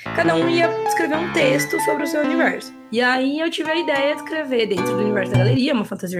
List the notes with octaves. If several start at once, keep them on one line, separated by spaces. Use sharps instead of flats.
A1
E3
C3
A4
G#5
C#2
D3
B6
A5
E4
C4
D#4
D4
B2 D4
B2 G5